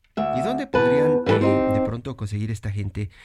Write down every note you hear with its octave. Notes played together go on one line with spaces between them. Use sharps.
D2 E5
E2 B4 A5
E3 G3 B3 A4 B4
C4 D#4 G4